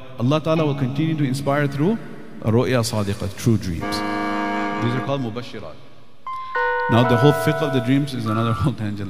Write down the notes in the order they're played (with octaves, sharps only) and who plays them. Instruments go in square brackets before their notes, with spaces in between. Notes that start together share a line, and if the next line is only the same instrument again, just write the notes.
[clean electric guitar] C#2 C#3 F#5 G#5
[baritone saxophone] G#2 [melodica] A#3
[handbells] C6
B4 A#5 C6 F#6 A#6
A#4 E5 F#5 B5 E6 F#6
D6 E6 F6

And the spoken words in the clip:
Allah Ta'ala will continue to inspire through ru'ya sadiqa, true dreams. These are called mubashirat. Now the whole fiqh of the dreams is another whole tangent.